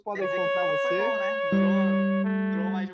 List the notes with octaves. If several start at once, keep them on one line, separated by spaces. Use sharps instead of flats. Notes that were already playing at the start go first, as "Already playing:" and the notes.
C#5
G3
A3